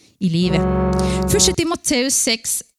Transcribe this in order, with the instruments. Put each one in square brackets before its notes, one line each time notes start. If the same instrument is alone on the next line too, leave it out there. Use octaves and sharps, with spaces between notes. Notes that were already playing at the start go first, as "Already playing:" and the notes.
[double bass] C#2 F#3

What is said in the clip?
i livet. Først til Matteus 6,